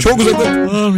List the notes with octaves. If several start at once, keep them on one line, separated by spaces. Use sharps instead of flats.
F#4
D#4
C#4 F#4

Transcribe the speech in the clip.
Çok uzaktan tamam